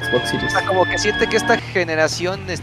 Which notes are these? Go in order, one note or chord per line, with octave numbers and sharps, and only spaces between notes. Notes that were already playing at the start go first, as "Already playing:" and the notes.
Already playing: D4 F4 A4 G#6
A6
A6
A#3 D4 F#4 G#6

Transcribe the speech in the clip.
Xbox o Series. sea, como que siente que esta generación